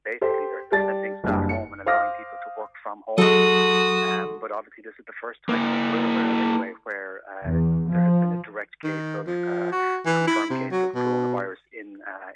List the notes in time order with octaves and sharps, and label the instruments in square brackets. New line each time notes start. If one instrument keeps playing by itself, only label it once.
[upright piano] G4 A4 C5
G3 D5 A5 A6
F#1 G2
C#7
C5 F5 D6 D#6 F6 A#6
[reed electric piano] F#3 [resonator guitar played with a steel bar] G#3 A4 [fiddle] F#4 D#6
[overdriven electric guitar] A#3 E4
[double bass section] E2
F3
[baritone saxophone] D#3
F3
F#4
E3
E4
C3
F#3
B2